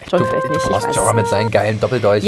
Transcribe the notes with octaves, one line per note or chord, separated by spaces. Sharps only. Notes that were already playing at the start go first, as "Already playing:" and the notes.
C5
C5
A#4
A#4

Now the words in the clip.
John Du, vielleicht du nicht. ich brauchst weiß Jorah mit seinen geilen Doppeldolchen.